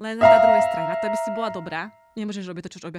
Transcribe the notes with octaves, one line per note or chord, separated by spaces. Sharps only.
E5 F5 A#5